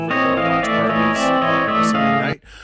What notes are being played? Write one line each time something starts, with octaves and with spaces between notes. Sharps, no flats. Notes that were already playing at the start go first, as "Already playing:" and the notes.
Already playing: E3
C4 C#5 D#5
E3 D#5 F5
A3 D5 E5
E3 C#5 D#5
C4 D5 E5
E3 C#5 D#5
A3 D5 E5
C#3 D#5 F5